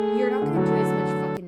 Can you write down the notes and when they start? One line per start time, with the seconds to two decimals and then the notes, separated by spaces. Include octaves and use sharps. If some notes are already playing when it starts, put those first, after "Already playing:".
Already playing: A3 G#4
0.42 D3
0.49 E3
0.56 F#3 A4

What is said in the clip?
you're not gonna do as much fucking